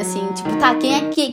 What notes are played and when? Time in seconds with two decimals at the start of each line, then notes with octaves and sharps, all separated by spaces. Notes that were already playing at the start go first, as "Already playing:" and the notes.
Already playing: F#3
0.45 D#3
0.90 D#3